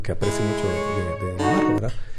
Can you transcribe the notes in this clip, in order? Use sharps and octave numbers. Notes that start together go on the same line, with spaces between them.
G#3 E4
C#5
D3 D#4 F#4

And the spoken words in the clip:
que aprecio mucho de, de, la Marro, ¿verdad?